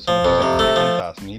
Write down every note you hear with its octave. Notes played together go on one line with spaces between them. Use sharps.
F3
F2
C3
A3
F3